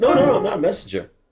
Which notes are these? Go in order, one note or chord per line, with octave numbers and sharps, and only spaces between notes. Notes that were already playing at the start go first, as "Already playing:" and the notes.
F4
D3
F3
G#4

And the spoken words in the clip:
No, no, no, I'm not a messenger.